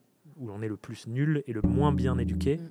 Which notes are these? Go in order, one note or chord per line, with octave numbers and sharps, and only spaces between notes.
E2 F#3 D4